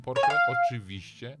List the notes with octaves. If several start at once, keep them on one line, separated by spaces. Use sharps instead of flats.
C#5
G#5
F5